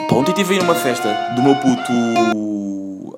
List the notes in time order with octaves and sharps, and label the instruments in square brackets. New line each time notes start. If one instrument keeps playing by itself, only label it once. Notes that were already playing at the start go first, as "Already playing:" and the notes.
Already playing: [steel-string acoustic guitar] D#4
[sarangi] D#5
[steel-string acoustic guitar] F4 [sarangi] F5
[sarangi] F#5
F#5
F5
[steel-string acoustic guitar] F4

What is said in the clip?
ontem estive aí numa festa do meu puto